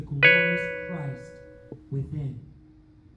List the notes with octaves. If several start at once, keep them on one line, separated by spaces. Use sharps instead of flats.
B4 C#5